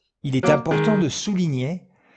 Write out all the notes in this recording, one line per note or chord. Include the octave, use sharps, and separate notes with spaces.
F#3 A#3
D#3 G#3